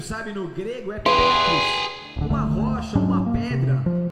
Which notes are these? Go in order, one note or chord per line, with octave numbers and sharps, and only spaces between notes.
E2 G4 G#4 B4 C6
D1 D3
G1 D#2 D3 A3
G#2 F#3 C#4 D4
A#3
C3
F3